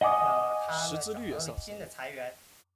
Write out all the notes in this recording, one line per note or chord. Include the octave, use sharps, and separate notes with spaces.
D#5 F#5 G#5 D6 D#6